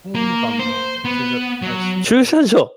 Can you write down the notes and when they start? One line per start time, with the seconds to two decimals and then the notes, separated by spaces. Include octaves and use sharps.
0.15 A#3
0.59 C5
1.05 B3
1.62 F#3